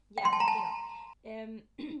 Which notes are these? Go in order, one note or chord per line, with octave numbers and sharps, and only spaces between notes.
G5
C6
A5
A#5
A5